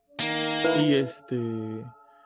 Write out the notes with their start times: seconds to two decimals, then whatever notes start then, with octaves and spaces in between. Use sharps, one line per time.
0.20 D#3 A#3
0.64 E4 B4